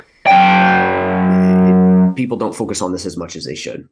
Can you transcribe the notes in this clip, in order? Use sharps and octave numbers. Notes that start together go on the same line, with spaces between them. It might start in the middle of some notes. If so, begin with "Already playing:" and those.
F#2 G5